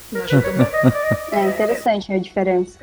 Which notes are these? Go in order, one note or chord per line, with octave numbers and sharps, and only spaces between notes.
A#4
B4
C#5
D5
D#5
D5
D#5
E5
D#5
D#5